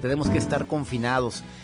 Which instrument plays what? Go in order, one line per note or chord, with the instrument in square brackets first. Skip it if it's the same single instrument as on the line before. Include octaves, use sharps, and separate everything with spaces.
[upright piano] E2 D3 A3 [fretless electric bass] G2
[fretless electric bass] A2